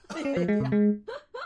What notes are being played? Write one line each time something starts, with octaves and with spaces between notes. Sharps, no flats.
C#4
F3
G#3
C3
G#3